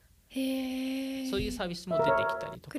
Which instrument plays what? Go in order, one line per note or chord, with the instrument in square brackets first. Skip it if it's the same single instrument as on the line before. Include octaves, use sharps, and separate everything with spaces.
[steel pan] E5
A#4
C#5